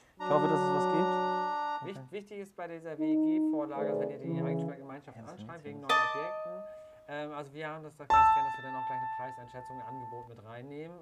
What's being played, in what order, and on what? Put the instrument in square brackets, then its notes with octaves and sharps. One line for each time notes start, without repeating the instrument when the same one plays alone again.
[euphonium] F#3 [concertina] D4 A#5
[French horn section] D#4
D#3 A3 G#4 B4 C5 D5
C#3 E3
[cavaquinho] D#5 A5 D6
[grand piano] A5 E6